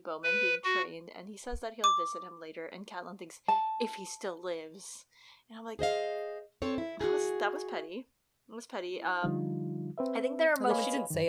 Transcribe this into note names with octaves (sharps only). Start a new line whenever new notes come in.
B4
F#4
D6
A5
G#4 C5 D#5 F5
C4 A4 C5 C#5
E4
F#4 G#4
D3 F3 G3 D#4 F4
C4 B4 E5
B4 C#5 D#5 F5 G#5 B5
F#2 D#3